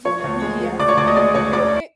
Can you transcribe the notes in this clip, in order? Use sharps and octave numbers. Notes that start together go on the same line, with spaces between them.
F3 C#5 C#6
D2
G#3
F3
D2 D5 D6
C#5 C#6
D2 D5 D6
D#5 D#6
G#3 D5 D6
D2 C#5 C#6
E1 D5 D6